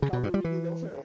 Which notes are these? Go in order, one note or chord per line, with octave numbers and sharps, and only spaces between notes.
C#3
B2
G2
G3
E3